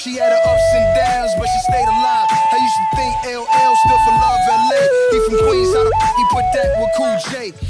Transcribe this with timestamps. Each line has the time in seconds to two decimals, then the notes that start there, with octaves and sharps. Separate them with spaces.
0.20 E5
1.02 F#5
1.23 E5
1.43 F#5
1.64 F#5
1.84 A5
3.48 A5
4.29 F#5
4.50 A5
4.70 C#5
4.91 B4
5.12 A4
5.31 A4
5.52 F#4
5.72 A4
5.92 A5
6.13 B5
6.34 F#5
6.55 C#5
6.74 E5